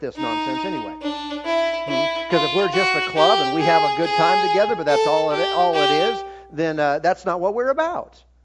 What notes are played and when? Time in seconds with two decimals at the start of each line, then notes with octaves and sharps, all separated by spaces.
0.16 D#4
1.02 D4
1.45 E4
1.87 E4
2.31 F4
2.73 F#4
3.16 G4
3.59 G#4
4.02 G#4
4.88 A4
5.31 G4
5.74 G4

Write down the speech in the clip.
this nonsense anyway. Because hmm? if we're just a club and we have a good time together, but that's all it, all it is, then uh, that's not what we're about.